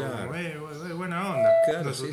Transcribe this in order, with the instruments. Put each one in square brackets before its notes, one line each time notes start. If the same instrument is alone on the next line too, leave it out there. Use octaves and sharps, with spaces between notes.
[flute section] E5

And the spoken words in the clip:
Claro. como, eh, bu- buena onda. Claro, Nos- sí, sí.